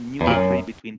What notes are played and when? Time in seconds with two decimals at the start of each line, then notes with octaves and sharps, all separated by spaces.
0.21 E2
0.27 A#2
0.34 F#2